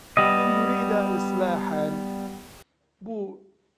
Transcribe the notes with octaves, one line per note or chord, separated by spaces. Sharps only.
G3 B3 D#5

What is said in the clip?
İn yurida islahen bu